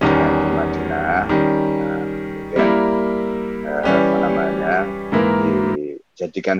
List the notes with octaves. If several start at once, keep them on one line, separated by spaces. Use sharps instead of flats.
E2 D#3 G3 C#4
D#3 G3 C#4
G3 A#3 E4 A#4
E3 G3 C#4 G4
G#2 E3 A#3 E4 A#4